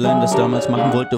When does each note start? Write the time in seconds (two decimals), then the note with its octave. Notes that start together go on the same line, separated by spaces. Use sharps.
0.03 F#3 G#4 E5
0.32 D3 G4 A#4 C#5 A5
0.52 G#4 C#5 D5
0.76 A#3 D4 G#4 A4 D5 F5
0.89 F#5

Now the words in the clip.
Leyen das damals machen wollte